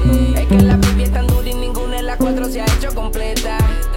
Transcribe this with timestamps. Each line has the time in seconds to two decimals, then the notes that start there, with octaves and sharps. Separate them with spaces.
0.05 B2 C4
0.51 G3
2.20 C4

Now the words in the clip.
Es que la pipi es tan dura y ninguna de las cuatro se ha hecho completa.